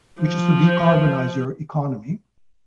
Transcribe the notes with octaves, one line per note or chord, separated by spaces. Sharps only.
F3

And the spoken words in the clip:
which is to decarbonize your economy.